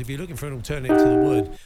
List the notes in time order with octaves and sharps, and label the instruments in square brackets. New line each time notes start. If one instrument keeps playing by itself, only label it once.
[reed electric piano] D#4 G4 F#5